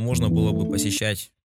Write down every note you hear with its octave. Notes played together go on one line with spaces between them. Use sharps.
E2
E3
A3
D4